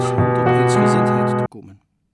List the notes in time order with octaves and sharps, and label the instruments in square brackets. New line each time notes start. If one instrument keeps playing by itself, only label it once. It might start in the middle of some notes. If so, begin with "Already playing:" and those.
Already playing: [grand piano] B2 G4
B2
B2 F#4
G#3